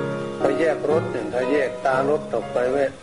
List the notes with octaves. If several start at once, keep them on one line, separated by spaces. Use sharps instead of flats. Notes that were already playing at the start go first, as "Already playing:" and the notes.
Already playing: C#3 F3 G#3 A#4 C#5
D#4 F#4
A#2 F#3 F4 G#4
B4 D#5
C#3 G#3 B4 D#5
C#5 F5
B4 D#5